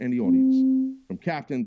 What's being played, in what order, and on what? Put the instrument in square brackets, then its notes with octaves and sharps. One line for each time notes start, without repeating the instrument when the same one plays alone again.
[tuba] C4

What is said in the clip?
and the audience, from Captain